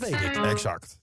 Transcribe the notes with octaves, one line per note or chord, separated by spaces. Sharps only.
D4
C#4
G#3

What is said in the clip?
Dat weet ik. Exact.